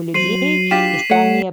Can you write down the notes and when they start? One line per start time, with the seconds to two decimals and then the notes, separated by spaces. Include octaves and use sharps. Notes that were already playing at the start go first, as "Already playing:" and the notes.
0.14 F#3 C5 C7 D#7 F#7
0.71 D4 F4 G4 B6 E7
1.10 A3 C#5 F#5